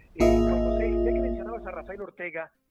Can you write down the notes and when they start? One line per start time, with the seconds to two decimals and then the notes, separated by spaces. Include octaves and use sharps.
0.20 G#1 A#3 F4 G#4 D#5 E5